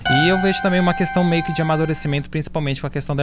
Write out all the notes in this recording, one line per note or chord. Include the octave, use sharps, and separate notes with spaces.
F#5 G5 C6